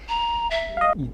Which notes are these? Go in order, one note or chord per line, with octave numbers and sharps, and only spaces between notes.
A#5
E5
D#5 F5